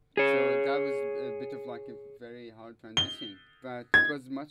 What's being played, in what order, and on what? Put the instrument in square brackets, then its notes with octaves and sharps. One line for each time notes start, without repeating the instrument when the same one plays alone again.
[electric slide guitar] G#4 C#5
[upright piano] G7
G#6